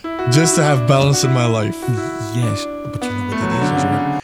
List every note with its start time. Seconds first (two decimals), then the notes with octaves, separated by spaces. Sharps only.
0.04 E4
0.19 F#4
0.33 E4
0.43 F#4
0.53 E4
0.63 D4
1.13 F#4
1.23 E4
1.82 F#4
1.97 E4
2.42 D4
3.02 B3
3.32 A3
3.41 F#3
3.51 F#3
3.62 D3
3.77 C#3
3.92 C#3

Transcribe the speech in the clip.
just to have balance in my life. yes, but you know what it is as well.